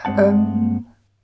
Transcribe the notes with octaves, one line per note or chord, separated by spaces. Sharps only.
G2 G#3 C4 F#5 A5